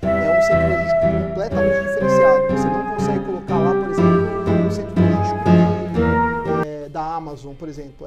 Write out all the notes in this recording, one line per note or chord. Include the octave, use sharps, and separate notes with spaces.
E2 C3 E3 G3 E5
E2 C3 E3 G3
E2 C3 E3 G3
E2 C3 E3 G3 C#5
C#3 G3 C4 C5
C#3 G3 C4 G#4
C#3 G3 C4
C#3 G3 C4 G4
G2 F3 G#3 E4
G2 F3 G#3 E4
G2 F3 G#3 E4 G#4
G2 F3 G#3 E4
E2 E3 A#3 A#4
E3 A#3 G4